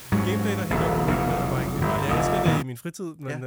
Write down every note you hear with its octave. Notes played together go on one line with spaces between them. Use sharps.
G#2 F#3
D#1 A#1
F1 B1 E2
G1
F1 D#2
A#2 D#3 E3